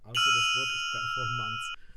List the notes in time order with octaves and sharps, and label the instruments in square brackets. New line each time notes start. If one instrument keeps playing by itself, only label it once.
[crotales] E6 F6 D#7 F7 F#7